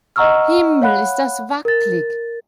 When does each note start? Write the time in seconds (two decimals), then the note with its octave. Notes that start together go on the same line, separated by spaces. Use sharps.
0.16 D#5 F#5 A#5 C#6 E6 F6
0.82 C#5 F5 F#5 B5 F#6
1.65 A#4 A6